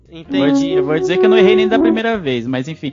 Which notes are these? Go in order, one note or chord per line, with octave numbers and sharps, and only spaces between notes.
C#4
F#4
F#4
F#4
C#4
E4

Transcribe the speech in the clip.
Entendi. Eu vou, dizer que eu não errei nem da primeira vez, mas enfim.